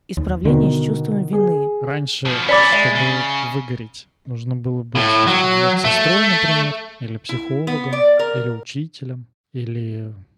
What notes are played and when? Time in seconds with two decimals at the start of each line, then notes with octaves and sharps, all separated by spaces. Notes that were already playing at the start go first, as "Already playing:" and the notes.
0.17 D#2
0.45 B2 D3 D#3
1.33 G#4
2.26 B2 F3
2.49 C#4 E4 D5 B5 D6 A6 B6
2.73 G#3 E5
2.96 C#3
4.95 A2
5.27 F#3
5.85 A3
7.29 E4
7.67 B3
7.93 D5
8.19 A#4